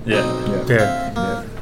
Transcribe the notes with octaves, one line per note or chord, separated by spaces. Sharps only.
B1 C4 D#4
C4 E5 F5
A#3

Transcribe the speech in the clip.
Yeah, Yeah. Yeah. Yeah.